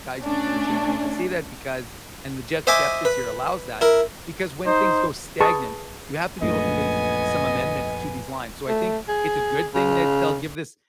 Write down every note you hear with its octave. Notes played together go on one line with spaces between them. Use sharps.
A3 C#4 D4
C5 D#5 E5 G#5 D6
B4
E4 A#4
D#4 C5
G#4 B4 A5 C#6
A#1 F#2 A3 B3 D#5 G#5
A3
G#4
C#3